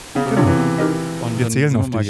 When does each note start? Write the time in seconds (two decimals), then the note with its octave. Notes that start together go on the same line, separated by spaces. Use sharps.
0.15 C#3 B3
0.26 C3
0.36 C3 D4 F4 A4 C#5
0.47 E3
0.57 B3
0.78 D#4 G4 A#4 D#5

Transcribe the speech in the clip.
Genau. Und Wir zählen auf wir dich.